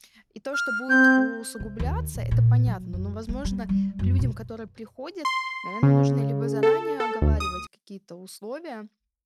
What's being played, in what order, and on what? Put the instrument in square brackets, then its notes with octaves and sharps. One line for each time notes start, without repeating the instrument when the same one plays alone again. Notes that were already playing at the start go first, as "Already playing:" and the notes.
[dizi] F6
[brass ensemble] C4 [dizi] G6
[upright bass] C3
D#2
D#1
A#2
F#3
F#2
G#3
G3
G3
F#2
B2
[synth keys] C6
C#3
A4
A4
D2
D#6